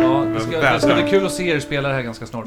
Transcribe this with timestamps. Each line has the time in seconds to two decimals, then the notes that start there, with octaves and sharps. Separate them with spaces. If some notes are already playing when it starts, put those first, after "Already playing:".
Already playing: E4
0.83 D4